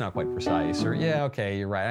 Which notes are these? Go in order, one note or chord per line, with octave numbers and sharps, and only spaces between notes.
B2
D4 F#4
A2 E3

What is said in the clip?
not quite precise or yeah, okay, you're right.